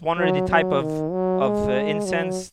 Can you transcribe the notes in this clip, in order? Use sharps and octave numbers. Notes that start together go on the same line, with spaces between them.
F#3
F#3
D#3
F#3
G#3
F#3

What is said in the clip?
one of the type of, of uh, incense,